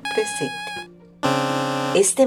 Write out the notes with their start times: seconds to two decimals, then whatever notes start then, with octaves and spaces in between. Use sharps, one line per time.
0.05 G#5
1.23 C#3 C4 D4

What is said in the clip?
presente. Este